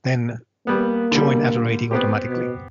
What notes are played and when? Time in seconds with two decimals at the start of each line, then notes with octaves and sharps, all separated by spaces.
0.67 G3 A#3 B3
1.11 D3 G3
1.91 B3 C4 G4
2.27 B2